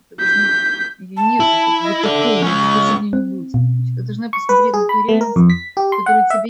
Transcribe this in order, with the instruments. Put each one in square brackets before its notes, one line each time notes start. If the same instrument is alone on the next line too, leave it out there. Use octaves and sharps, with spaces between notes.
[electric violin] G6 B6
[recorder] A5
[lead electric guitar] E4
[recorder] D#5
[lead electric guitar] A4 D5 [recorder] E5
[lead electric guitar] G#3 C#4 [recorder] C#6
[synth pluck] C4
B2
[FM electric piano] C#6
B4
G#4
B5
A3
A#4
F2
B6
G4
C6
F#5
E5